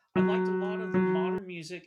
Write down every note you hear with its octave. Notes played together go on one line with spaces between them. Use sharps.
F#3
F#3